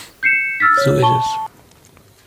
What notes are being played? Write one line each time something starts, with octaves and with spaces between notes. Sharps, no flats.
G6 C7 C#7 E7
E6 F6 A6 B6
C#5
A5 C#6 G7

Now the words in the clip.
So ist es.